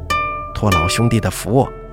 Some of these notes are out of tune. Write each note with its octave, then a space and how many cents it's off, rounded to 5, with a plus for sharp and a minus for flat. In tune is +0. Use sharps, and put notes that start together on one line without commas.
D5 +25
D5 +25